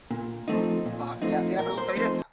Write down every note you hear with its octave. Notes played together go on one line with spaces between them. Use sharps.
A#2
F3 A3 C4 D#4
A#2
F3 A3 C4 D#4
A#2 A#4
C5
F3 A3 C4 D#4 C5